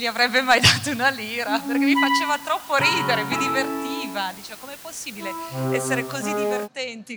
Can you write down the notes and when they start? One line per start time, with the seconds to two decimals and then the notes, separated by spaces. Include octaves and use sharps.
1.47 C#4
1.95 B5
2.79 C#3 F#3 A#5 B5 F6
3.32 C#4 E4 A4 E6
5.18 E4
5.51 C3
6.21 G#3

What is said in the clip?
gli avrebbe mai dato una lira? Perché mi faceva troppo ridere, mi divertiva. Dicevo, com'è possibile essere così divertenti,